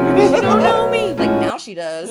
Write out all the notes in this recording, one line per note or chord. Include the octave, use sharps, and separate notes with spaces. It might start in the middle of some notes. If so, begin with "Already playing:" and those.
Already playing: C3 F3 A3 C#4 F#4
B2 F#3 A3
A2 F3 G#3 C#4 F#4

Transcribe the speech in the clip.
She don't know me. like now she does.